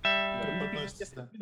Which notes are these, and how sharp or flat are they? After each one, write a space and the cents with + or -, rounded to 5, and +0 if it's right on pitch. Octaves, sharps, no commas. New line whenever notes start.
G3 +5 E5 +10